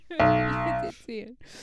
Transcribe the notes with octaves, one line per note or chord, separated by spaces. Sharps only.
B1